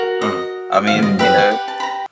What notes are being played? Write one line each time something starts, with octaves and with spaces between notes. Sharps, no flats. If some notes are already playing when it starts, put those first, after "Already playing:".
Already playing: F#4 A#4
D#5
F5
D#5
G4 B4 D5 E5
F#5
A5
B5
A#5